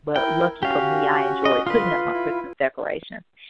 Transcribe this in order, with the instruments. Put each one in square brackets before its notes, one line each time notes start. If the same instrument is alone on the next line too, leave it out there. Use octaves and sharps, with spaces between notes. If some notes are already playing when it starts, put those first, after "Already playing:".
[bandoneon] E4 A#4 [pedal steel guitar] G5
[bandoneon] C#4 F#4 [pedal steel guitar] G4 F5
[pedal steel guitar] D#5
[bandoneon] D3 C6 [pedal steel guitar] F4 B4
[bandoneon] E4